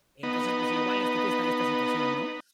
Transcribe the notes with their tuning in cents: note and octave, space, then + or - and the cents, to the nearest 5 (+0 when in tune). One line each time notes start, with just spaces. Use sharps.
B3 +0 D#4 -15